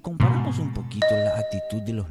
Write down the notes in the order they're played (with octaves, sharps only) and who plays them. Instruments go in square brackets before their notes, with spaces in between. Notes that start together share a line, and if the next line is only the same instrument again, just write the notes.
[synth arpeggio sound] G#2 B2
[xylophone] D#5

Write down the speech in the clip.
comparamos un poquito la actitud de los